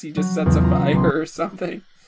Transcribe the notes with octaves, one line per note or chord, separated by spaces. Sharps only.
F#3
B1 E2 C#3
F4 A#5
B1 B3 C6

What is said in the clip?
he just sets a fire or something.